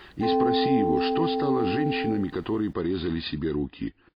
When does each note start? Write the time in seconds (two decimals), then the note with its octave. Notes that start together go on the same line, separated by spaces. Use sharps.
0.21 C4 A4 G5